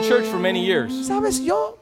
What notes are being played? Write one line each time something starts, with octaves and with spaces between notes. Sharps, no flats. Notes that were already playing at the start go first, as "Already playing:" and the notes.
Already playing: A3 A4
A#3
C4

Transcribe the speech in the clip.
church for many years. Sabes, yo